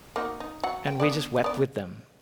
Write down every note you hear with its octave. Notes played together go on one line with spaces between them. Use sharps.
A#3 D#4 F#4
D#4
F#3 F#5
G5
B3 D4 D5
B3 D5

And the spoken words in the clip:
And we just wept with them.